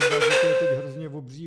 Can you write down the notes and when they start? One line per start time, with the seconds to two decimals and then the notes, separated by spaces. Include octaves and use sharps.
0.01 B4
0.10 A4
0.20 A#4
0.30 C5